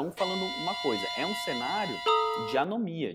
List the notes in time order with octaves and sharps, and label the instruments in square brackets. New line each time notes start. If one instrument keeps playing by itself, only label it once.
[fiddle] F5 B5
[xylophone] A4 A#5 D#6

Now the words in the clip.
um falando uma coisa. É um cenário de anomia,